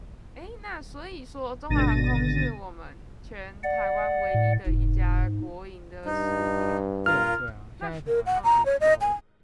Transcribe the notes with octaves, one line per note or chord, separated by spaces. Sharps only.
G#1 B2 D3 A6 A#6 D#7
D5 F#5
A2
F1 G#2
G2 D#4
F4 A#4 F6
A#4
F#5
A#5
C#5
D#5
G#5